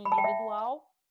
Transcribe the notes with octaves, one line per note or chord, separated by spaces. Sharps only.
B5
A5
G5
E5